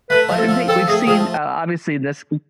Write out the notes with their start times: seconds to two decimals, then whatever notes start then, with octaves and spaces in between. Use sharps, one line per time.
0.10 A3 B4
0.29 F3
0.39 A4
0.49 F3
0.68 C4 A4
0.88 A3 G#4
1.07 F3 G#4